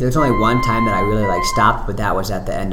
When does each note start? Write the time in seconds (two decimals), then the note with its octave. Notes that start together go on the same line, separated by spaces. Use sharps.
0.18 B5
0.29 C6
1.22 B5
1.36 C6
1.53 C6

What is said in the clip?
There's only one time that I really like stopped, but that was at the end